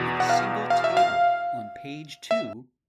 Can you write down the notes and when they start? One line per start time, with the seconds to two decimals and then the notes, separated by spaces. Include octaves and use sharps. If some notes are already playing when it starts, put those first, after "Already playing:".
Already playing: E2 B2
0.20 F#5
0.30 F5
0.70 F5
0.84 E5
0.97 F5
2.31 E5